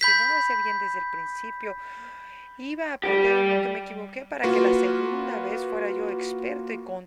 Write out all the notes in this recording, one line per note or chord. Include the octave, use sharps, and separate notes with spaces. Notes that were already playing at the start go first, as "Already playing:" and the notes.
B5 G6 B6
G3 G4
A#3 F4 F#4 B4